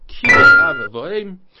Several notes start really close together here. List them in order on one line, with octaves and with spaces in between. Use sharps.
D7 B6 E6 F6